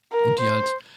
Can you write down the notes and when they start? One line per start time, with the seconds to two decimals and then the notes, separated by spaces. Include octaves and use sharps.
0.12 A#4
0.40 C5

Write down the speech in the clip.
und die halt